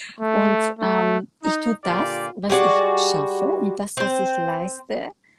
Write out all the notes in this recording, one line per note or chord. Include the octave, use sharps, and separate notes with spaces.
A3
A3
D#4
A#2 D3 F4 G4 D5
G3 G#3 F#4 D5
C4 C5